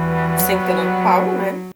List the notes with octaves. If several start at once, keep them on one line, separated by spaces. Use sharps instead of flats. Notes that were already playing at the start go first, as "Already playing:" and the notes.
Already playing: E3 G3 B3 F#4 B4 F#5
F#3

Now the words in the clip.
sentando no pau, né?